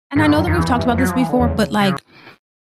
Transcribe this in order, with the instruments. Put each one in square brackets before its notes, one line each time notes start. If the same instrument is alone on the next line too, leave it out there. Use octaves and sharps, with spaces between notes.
[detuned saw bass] G#2 [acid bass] D#3
[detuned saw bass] G2 [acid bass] D3
[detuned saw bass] F#2 [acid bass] D#3
[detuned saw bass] F2 [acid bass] D#3
[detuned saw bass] E2 [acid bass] E3
[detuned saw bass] F2
G2
F2
[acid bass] F#3
F3
E3
D3
[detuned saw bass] E2 [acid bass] C#3
[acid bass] C#3